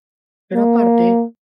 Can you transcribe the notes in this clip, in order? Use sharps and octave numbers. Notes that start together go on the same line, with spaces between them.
A#3